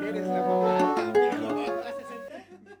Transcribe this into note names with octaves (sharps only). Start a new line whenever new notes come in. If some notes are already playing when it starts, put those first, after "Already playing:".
Already playing: D4
F#3
B3
F#3
A4
D4 F#4
A2 F4
B3 G#4
A2 D4
D4 G#4
F4 C#5
C#5
C#5